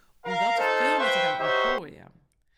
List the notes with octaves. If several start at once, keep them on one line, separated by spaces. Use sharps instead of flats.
A#4 F5
D#4 F4 A4 C5 A5
F4 B4 C5 E5 G5 C#6
D#4 F#4 G4 C5 C#5 E5